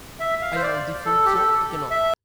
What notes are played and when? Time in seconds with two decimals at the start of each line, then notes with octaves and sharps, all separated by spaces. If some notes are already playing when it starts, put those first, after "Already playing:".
0.20 E5
0.41 F5
0.55 C5
0.63 D5
1.05 A4
1.26 G4
1.35 A4
1.91 E5